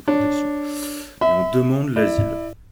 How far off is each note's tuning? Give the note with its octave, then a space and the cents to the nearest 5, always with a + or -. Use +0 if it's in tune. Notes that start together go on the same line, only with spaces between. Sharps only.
D4 +0 C#5 +5
E5 -20 B5 +35
E4 +0 D5 +35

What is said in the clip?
protection. Mais on demande l'asile.